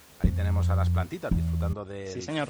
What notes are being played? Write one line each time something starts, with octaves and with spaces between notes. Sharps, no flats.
F2
E2